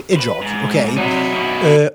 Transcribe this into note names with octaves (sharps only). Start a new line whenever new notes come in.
B4 C5
G#2
C3 F#3 D#4 E4
F#2 B2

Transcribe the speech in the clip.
va. e giochi, ok? Eh,